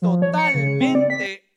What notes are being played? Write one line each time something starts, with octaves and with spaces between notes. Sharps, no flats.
F3
C#5
C#7
C#3
C4
D5
B6